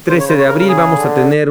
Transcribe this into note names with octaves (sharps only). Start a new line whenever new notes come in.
C#3 C5
C#5
C5
C#5
A#4
A#4
G#4
D3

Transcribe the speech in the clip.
13 de abril vamos a tener